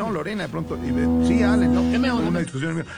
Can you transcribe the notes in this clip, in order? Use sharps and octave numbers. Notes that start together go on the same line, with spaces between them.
E2 B3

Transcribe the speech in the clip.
no, Lorena, de pronto. y de- sí, hazle, no. Es Una mejor. Discusión.